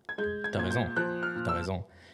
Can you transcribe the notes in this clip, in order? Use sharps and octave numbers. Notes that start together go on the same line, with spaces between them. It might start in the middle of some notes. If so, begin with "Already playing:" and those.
G#6
G#3 G6
G#6
A#2 G#6
G6
F3 F#6
F6
A#2
E6